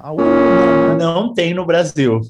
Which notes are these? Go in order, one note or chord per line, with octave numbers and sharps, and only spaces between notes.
A#2 C#4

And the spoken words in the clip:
A Hulu não, né? Não tem no Brasil.